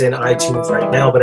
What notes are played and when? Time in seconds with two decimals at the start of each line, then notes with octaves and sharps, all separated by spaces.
0.22 E3
0.38 E4
0.54 D6
0.68 G#3
0.81 G3
0.92 B4